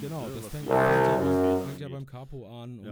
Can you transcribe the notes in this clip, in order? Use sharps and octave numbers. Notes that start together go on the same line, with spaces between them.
C2
F#2